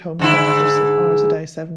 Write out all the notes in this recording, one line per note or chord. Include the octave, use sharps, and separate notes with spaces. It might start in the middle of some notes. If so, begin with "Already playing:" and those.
G#2 D3 E4